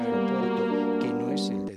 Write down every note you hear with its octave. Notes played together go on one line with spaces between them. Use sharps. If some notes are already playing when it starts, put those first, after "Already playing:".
Already playing: A#3 B3
G3
F#4
D4
B3
G3